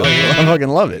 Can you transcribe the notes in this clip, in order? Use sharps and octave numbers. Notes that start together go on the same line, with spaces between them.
E3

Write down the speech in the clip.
Oh yeah, I dude. fucking love it.